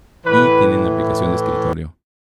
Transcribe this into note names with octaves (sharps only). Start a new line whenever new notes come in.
A2 E3 B4